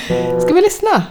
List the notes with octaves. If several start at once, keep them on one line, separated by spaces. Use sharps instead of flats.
B2 F3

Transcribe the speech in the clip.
Ska vi lyssna?